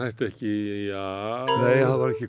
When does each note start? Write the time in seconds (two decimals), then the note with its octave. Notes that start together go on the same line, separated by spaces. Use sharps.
1.47 A#4 A#5 B5 G#6
1.59 C5
1.79 G4
1.93 A4